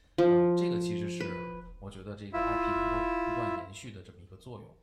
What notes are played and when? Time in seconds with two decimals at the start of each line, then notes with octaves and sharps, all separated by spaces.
0.18 F3
1.20 B4
2.33 E4 F4 E5